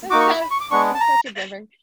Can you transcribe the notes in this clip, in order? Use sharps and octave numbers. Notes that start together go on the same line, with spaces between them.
A#3 D#4 F#4 D6
C#6
B5
C#6
D6
G#3 B3 D4 C#6
A5
A#5